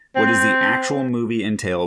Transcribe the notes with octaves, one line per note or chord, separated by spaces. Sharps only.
C4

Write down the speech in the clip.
What does the actual movie entail?